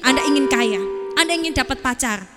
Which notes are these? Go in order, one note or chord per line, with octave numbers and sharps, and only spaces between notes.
G4 A#4 B4 F5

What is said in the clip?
Anda ingin kaya, Anda ingin dapat pacar,